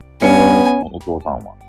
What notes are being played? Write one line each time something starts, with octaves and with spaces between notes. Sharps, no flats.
G2 B3 C#4 G#5 C#7